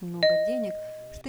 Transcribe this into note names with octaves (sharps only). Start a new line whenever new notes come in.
D#5